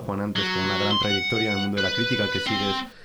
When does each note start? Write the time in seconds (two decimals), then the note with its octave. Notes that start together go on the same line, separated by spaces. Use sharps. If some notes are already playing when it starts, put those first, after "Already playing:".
0.36 F#3
0.91 C6
1.03 F#5
1.78 B4
2.46 C4